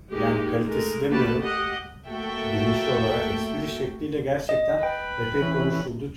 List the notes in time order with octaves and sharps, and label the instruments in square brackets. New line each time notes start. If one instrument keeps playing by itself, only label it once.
[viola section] G#3 A#3 D#4 G4
G#3 A3 A#4
A3 A#3 F#4 G4 B4 A5
G4 D#5 F#5
[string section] A3 A#3 F#4 A4 E5 G5
[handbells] D#5
[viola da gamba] B4 [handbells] G5
[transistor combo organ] E3 C#4